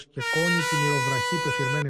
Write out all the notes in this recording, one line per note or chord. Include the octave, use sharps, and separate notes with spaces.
A#4
B4